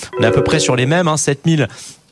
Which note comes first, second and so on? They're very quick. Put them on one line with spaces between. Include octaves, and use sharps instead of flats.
F#4 B4 C#5 D4 A#4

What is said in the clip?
on est à peu près sur les mêmes, hein, 7000